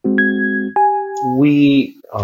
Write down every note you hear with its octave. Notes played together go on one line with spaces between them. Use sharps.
G#3 C4 F#4
G#6
G4 G#5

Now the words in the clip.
we